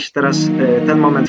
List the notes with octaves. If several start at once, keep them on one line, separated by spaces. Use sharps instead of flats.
D#3 F#3 A#3 D#4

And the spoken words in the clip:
się teraz e, ten moment,